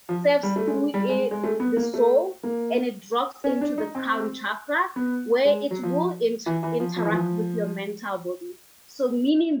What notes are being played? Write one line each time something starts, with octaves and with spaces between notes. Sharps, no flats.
F3
G3
A3
G#3
G3
G#3
G#3
A3
B3
A#3
A3
A#3
C#4
D4
D#4
C4
B3
G#3
F#3
F3
E3
E3
F3
F3
E3
F3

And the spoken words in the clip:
serves through it the soul and it drops into the crown chakra where it will inter interact with your mental body so meaning